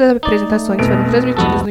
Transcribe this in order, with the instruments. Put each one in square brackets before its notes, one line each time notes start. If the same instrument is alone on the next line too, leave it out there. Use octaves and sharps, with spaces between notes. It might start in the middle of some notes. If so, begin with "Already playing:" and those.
[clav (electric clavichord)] D#4 D5
[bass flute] A3
[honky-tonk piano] F1 B2 F7 [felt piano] D7
[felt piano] C2 F2 [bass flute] A3 [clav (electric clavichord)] B3 F#4 A4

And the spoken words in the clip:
as apresentações foram transmitidas no